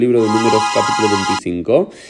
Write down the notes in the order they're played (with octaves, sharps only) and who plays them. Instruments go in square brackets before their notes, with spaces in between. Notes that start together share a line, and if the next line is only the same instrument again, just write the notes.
[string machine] G#5 B5 C6 D#6 F6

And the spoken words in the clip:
libro de Números capítulo 25